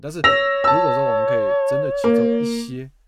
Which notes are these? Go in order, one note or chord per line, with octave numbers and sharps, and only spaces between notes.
C#5 E6 A#6 F7
A5 E6
A#3